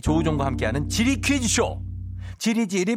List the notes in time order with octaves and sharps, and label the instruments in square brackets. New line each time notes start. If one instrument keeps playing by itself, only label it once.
[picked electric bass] A#1 F#2 A#3 D4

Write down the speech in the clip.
조우종과 함께하는 지리 퀴즈쇼. 지리지리